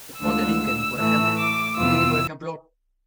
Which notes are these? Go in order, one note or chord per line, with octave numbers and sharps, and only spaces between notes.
D2 D3 G#3 D4 F4 E6
A2 E3 A3 E6
D6
F2 C3 E3 B3 F4 E6